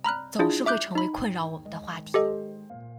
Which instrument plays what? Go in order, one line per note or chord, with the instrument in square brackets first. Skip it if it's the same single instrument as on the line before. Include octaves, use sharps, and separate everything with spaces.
[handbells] A#5 B5 F6 F#6
D4 E4 F4 G#4
E5 D6 F#6 G6
D#4 B5
G4 A4 D#5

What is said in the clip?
总是会成为困扰我们的话题。